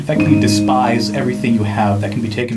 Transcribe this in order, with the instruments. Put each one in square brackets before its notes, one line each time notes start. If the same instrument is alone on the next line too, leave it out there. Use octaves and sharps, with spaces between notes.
[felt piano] G#2 D#4 D#7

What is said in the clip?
effectively despise everything you have that can be taken